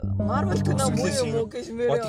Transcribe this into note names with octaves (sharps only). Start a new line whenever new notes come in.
G2
G#3
G2
D3
G2
G#3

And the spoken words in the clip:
Marvel кино муу юм уу гэж мөрөө.